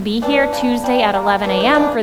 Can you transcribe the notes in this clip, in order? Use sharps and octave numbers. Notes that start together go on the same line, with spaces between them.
E3 D4
C#3
G3
A#3
E3 D4
D#4
C#3 D4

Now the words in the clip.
be here Tuesday at 11 a.m. for